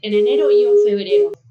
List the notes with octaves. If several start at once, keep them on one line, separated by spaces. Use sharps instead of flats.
G#4
G#4